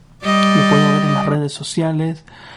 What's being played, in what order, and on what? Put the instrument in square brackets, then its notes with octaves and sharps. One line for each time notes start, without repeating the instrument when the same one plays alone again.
[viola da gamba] G3 D5 D#5